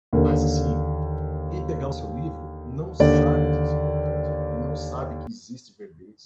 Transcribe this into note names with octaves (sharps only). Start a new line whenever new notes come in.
D#2 D3 A#4
D#2 D3 D5